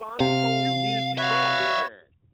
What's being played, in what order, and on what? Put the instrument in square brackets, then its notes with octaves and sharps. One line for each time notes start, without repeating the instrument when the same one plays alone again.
[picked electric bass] C3 [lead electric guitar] F5
[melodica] F#4 B4 C#5 [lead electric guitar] E5 F5